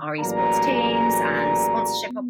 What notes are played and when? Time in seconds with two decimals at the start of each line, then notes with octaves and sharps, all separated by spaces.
0.20 A1 F#3 A#3 G#4 D5 A#5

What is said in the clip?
our esports teams and sponsorship mm-hmm.